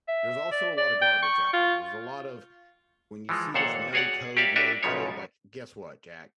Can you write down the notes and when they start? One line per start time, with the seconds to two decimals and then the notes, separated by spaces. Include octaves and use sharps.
0.08 E5
0.52 D5
0.78 D5
1.01 G5
1.22 C#6
1.53 F4
3.29 E3 F3 G#3
3.54 D#2 A#2 A4 C5 C#5 F#5
3.93 F#4 G#4 C#5 D5 F#5
4.37 G4 A#4 C#5 D5 E5 F5
4.56 D4 F#4 G4 A#4 B4 E5
4.83 B1 F#2 C#3 F3 C#5